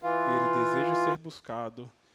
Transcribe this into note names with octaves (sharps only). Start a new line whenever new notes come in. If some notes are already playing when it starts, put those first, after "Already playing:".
E3 F4